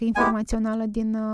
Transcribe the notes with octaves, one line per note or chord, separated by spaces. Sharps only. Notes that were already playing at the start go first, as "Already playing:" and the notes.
G#3 B3 E4 G4 G#5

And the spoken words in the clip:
informațională din,